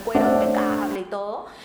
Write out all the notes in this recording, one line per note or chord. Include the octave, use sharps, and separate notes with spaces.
A3 C#4 D4 C5 E5 F#5